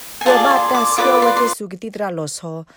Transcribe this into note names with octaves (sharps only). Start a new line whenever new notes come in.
G#5
F4 G#4 D5 A5
C6
D6
F4 B4 D5 D6
C6
C6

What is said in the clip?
ကရဘတာစခဝတိစုကတိတရလောဆော